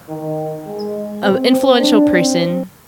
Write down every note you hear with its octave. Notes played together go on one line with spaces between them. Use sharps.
D#3
G#3
C4
C4
D4
C4